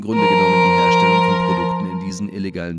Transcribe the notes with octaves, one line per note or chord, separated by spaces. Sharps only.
F3 A#4